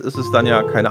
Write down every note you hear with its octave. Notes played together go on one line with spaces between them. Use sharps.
G#2 F4 C6
A#2 C#3 E3 G#4 A4 B4